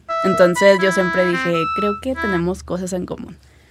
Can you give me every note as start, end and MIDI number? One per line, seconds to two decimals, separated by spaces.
0.09 0.50 76
0.56 0.78 83
0.79 1.28 64
1.33 1.47 60
1.54 1.97 88
2.16 2.37 64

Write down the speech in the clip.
Entonces yo siempre dije, creo que tenemos cosas en común.